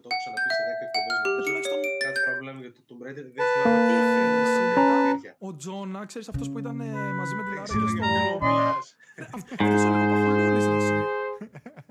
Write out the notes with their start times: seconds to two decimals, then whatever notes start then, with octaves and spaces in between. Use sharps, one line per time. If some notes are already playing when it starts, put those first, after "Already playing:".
0.11 F#5
0.37 G6
0.50 E5
0.95 F#5
1.10 F6
1.25 G4
1.47 C#7
1.65 C#5
1.84 D7
2.01 A6
2.16 G6
3.39 B4 A5
3.65 A#3
4.77 C#4 A#5
6.34 C#3
6.94 B4
7.71 F#2 A2 D6
8.03 G3 A#5
8.42 A#2 C#4 D5 D#5 C6
9.60 G#2 G#4 C5